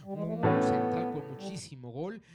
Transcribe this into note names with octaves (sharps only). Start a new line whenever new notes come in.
G3
G#3
A3
A#3
A2 E3 A3 B3 C#4 F#4
G3